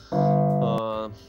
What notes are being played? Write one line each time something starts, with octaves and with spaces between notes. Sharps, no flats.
G1